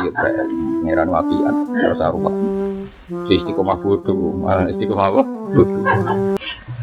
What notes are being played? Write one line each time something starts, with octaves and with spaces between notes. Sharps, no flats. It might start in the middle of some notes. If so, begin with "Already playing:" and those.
E4
C4
D4
B3
G3
F3
E3
F3
G3
G3
F3
G3
A3
G3
C4
B3
A3
G3
G3
F3
G3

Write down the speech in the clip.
ya prai, pangeran wapian, harus arwah. Istiqomah bodoh, istiqomah apa? Bodoh.